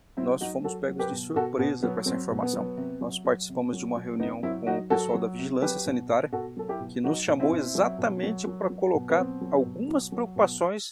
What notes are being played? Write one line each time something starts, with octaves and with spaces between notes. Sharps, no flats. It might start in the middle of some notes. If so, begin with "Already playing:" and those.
F#3 C4 E4
F#3 D#4 F#4
F#3 F#4 A4
F#3
G4 B4
B2
B2 F#4 A4
B2 B3
F#3 B3
F#3 C4
B2
B3
F#3
C3
F#3
F#3
C3
F#3
F#3
C3 B3 D#4
F#3 C4 E4
F#3 D#4 F#4
F#3 F#4 A4
F#3
C3
F#3 G4 B4
B2
B2
B2 F#4 A4
F#3 A4
E4 G4
B2
F#3 D#4 F#4
B2
C4 E4
B2
F#3
B2
F#3
F#3
F#3
B2
B3
F#3 C4
F#3
B2
F#3
F#3
B2